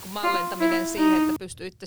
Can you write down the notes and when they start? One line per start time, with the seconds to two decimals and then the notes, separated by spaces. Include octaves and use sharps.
0.24 F4
0.60 E4
0.98 D#4